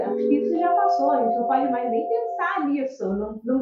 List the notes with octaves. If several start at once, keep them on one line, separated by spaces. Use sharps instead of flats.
A#3 C#4 G4 G#4 B4
G4 C5 F5 F#5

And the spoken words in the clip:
Acho que isso já passou, a gente não pode mais nem pensar nisso, não, não